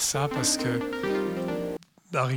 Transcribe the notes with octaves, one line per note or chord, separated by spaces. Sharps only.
A4
C4
D4 D#4
A#3 C4
C4 D4
A#4
G3 G4
D#4
F4
F3
C4
A#3 D4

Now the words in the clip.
ça parce que Barry